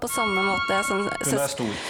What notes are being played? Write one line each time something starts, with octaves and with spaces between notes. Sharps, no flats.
C#6 F6